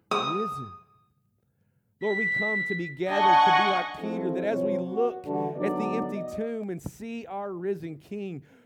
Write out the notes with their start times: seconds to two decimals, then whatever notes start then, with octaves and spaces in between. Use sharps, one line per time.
0.11 D#6
2.03 B6
3.09 D4 D#5 F#5 G#5 C#6
3.98 F3 G#3 C4 E4 A4
4.49 C3 F3 C4 C#5
4.87 F#4
5.26 D3 E3 G3 F#4
5.55 D3 F#3 B3 D4 D#4 D5
6.17 D#5